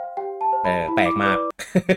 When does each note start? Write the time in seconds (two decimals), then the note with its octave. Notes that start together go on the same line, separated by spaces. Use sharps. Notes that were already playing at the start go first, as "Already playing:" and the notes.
Already playing: C5 F5 G5
0.17 G4 G5
0.41 A5
0.53 C5
0.65 B5
0.88 E4 B5
1.06 D6
1.23 B4 D5 D6